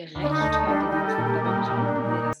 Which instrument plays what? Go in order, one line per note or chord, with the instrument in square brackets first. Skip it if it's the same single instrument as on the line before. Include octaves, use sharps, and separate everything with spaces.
[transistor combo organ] D2
[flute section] D4
D#4
[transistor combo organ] A3
[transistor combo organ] G3 [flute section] D4
[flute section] D#4
[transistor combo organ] G3
[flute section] A4
[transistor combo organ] A#2
[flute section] G4
[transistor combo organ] G3 [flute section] D#4
[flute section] D#4
[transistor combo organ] A#2
[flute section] D4
[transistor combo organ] A#2
[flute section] D#4